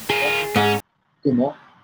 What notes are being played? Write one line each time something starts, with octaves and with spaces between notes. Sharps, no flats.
D#3 F4 G#4
G#2 C#4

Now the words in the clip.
instant, comment,